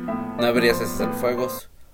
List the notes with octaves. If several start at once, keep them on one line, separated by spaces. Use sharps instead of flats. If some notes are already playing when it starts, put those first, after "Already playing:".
Already playing: F3 B3
A2 E5
D5
F3 B3
C5
A2 B4
C5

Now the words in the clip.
no habría fuegos,